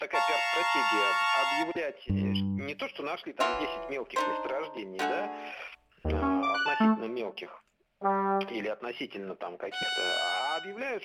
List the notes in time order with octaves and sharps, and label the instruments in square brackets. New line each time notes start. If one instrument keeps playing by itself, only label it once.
[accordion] F5 A5 A#5 C#6
[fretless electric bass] G2
[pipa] E3 F#3 F4 E5
D4 D#4 C5
D3 A3 F#4 G#4
[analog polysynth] D#2
C#4
D6
F#6
A5
A3
[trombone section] G3
[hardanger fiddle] F#5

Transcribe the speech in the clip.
такая пиар-стратегия объявлять не то, что нашли там 10 мелких месторождений, да, а, относительно мелких, или относительно там каких-то, а объявляют,